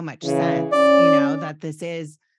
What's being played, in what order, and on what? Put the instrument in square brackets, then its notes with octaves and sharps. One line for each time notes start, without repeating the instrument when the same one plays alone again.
[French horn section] C#3 E3
[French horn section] C#4 [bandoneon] D5